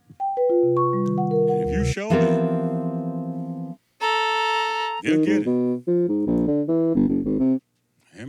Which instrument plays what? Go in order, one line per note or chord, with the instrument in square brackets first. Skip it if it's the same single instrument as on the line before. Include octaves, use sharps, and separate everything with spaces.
[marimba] G5
B4
F4
C3
C#6
G3
D#3
F#5
A#4
F#5
D2
C3
[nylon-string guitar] E3 F3 B3 C4 G4 A#4
[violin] A4 [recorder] A#5
[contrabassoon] D#3
G#2
B2
F3
G#2
A#1
D3
E3
G1
F#1
G#1
C3